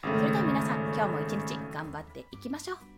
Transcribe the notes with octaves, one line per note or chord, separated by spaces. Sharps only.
G#1 C#3 A3